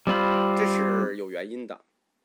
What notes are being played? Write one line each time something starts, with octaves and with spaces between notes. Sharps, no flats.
G3 C4 F4 B5